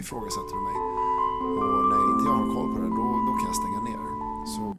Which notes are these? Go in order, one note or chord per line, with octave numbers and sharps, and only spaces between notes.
D4 F#4 A4 B5
C6
B5
C4 F#4 A4 A5
B5
C6
C4 F#4 A4 C6
C6
D6
D6
A3 C4 E4 G4
C6
A3 C4 E4 G4 C6
B5
B5
A3 D4 F#4 A4 C6
B5
C6
A3 D4 F#4 A4 B5
A5
A5